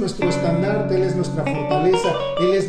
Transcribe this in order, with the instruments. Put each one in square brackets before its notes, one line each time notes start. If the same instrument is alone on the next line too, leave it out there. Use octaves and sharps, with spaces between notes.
[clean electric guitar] C#3 F#3 D4
C#4
D4
F#4
A#4
B4
D5
C#5
D5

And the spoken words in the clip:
nuestro estandarte, Él es nuestra fortaleza, Él es